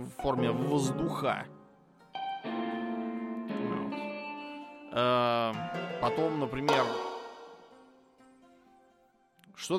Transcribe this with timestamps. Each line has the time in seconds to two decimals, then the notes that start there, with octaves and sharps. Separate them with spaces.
0.19 F#5
0.37 E3 B3 C4 A4 C5
0.60 D#3 F#4
0.84 D3 G#3 C#4
2.15 G5
2.44 A3 A#3 C4 E4 F4
3.50 G#3 A3 C#4 E4 F4 G#4
3.92 D4
5.53 E3 F3 A#3 B3
5.74 F4 G4 A#4 C5 C#5 E5
5.89 A#2 B4
6.04 A#2 A4
6.17 A#2 A3
6.69 F#4 A#4